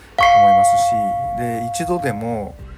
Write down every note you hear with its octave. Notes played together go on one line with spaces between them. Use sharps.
F5 C#6 C7